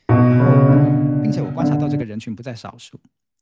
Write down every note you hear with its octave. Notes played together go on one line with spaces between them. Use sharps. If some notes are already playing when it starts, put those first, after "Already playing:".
B2
C#3
D3
D3